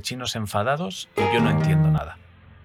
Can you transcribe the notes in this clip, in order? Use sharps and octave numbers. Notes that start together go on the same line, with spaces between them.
G#4 A#4 G#5
D#2 A#3
D#3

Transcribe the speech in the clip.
chinos enfadados y yo no entiendo nada.